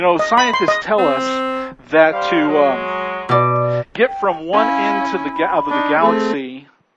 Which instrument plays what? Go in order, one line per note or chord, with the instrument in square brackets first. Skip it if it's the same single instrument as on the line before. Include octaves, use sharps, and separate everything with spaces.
[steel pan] D#5
B5
C6
D#5
[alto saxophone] C4
[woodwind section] G3 C5 F5
F#3 G#3
[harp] B2 D5
[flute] G5
[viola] C#4 E4 [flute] F5
[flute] B5
[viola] D4 D#4
[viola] A3 C4 [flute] G#4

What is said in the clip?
know, scientists tell us that to um, get from one end to the, of the galaxy